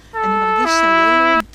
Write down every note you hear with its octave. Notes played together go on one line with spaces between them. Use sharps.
A4
E4